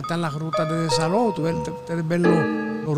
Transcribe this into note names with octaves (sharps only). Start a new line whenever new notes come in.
D#6
D#5 D#6
B4 A#5
A3 D#4 A4 A#4 G#6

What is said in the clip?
están las rutas de desalojo. Tú ves- ustedes ven los, los